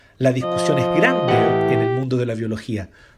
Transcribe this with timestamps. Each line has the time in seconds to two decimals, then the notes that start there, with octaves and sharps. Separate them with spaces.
0.43 F3 D#5
1.28 A2 E3 G4 F#5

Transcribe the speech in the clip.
La discusión es grande en el mundo de la biología.